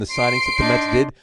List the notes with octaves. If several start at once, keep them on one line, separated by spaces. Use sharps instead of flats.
C6 C7 D7
D4 D#4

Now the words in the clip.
the signings that the Mets did